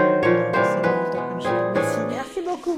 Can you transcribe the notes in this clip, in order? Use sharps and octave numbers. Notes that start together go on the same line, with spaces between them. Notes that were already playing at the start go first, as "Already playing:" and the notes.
Already playing: D#3 F#3 C5
A#2 F3 A#3 C#5
C3 E3 G3 A#3 C5
E3 G#3 B3 B4
B2 G#3 B3
A#2 G3 C4 G#4
A2 E3 A3 D4 G#4